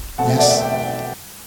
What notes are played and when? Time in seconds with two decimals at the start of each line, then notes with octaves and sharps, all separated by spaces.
0.18 B2 A3 C4 F#5 A5
0.29 E5 G5
0.39 D5 F#5
0.50 E5 G5
0.61 E5 G5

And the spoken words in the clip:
Yes?